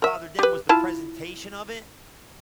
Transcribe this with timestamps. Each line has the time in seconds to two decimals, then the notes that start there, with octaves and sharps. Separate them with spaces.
0.02 A#4 E5
0.39 G4 B4
0.69 E4 F4 A5